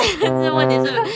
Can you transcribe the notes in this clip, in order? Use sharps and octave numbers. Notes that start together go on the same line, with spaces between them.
C3
C3